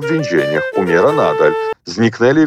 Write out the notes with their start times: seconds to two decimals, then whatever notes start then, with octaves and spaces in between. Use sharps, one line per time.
0.02 A#4
0.19 D5
0.37 D5
0.56 C5
0.73 A4
0.86 A#4
0.90 A4
1.08 A4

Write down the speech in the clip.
w więzieniach, umiera nadal. Zniknęli